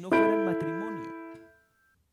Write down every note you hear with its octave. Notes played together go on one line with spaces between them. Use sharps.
E4 A4 B5 G6 D7